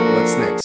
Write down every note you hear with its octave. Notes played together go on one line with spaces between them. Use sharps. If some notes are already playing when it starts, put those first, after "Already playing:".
Already playing: F3 A#3 D4 F#4 A4 A#4
G#4